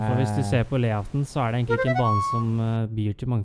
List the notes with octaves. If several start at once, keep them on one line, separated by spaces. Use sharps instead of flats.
A#4
C5
E5
F#5
C#6